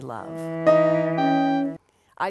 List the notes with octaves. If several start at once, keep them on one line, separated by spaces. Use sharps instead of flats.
E3
D#4 D#5
C#4 G5